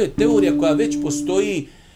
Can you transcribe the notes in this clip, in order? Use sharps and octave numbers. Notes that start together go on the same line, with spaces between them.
D4